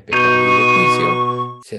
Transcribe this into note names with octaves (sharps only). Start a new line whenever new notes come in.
B2 D#4 C#6 G6